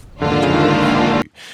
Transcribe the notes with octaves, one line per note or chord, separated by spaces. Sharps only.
G#2 D3 F3 A#3 D4 F4
D3
C#3
D#3
D3